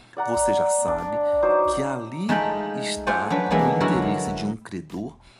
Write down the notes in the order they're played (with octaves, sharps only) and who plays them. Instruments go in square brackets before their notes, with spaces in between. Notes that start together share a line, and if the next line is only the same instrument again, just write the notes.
[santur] D5 F#5 A#5
D4 D5
F#3 D#4 C5 D6
[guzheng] G#3 A3 D#4 F4 G5 B5
A3 F4 C5 D5 F#5 G#5
F#3 D4 B4
E3 G#3 A#3 B3 D4
D3 F#3 E4 F#4 A#4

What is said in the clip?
você já sabe que ali está o interesse de um credor